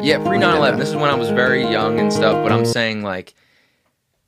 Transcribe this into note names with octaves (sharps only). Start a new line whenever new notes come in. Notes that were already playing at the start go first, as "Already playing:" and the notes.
Already playing: G#3
D#3
F4
D#3
G#3
D#3
F4
D#3
G#3
D#3
F4
D#3
G#3
D#3
F4
A#2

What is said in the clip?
Yeah, pre 9/11. This is when I was very young and stuff, but I'm saying like